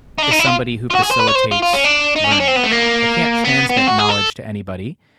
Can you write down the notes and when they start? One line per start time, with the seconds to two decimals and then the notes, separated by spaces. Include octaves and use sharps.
0.18 D#4
0.22 D4
0.31 D#4
0.39 E4
0.47 F4
0.91 F4
0.95 F#4
1.03 G#4
1.11 C5
1.19 B4
1.27 C#5
1.35 C5
1.51 F4
1.62 F4
1.73 C#4
1.84 D4
2.16 D#4
2.24 C#4
2.32 D4
2.40 C#4
2.48 C4
2.56 B3
2.64 A3
2.72 A#3
3.45 B3
3.69 B3
3.77 C4
3.87 F#4
3.98 G#4
4.09 A4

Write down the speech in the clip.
is somebody who facilitates learning. I can't transmit knowledge to anybody,